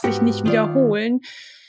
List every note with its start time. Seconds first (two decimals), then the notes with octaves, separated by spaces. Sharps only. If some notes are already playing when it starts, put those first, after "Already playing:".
0.04 G#2 B3 F#4 G4
0.46 D#3 F4 D5